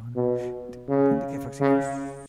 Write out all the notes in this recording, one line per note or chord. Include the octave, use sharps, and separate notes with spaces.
B2
C#3
C#3